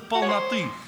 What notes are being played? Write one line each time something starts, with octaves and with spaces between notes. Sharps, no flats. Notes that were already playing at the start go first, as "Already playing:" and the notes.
F#4
C#5
C5